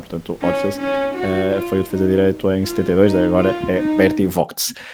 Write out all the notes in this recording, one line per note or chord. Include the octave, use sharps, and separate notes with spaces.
C#4
C#4
F#4
F4
D#4
F4
D#4
F4
D#4